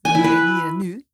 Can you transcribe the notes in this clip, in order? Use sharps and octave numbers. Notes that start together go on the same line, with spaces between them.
G#5
E4
B4